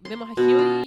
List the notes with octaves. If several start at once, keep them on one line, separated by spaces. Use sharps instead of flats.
C6
B2
F4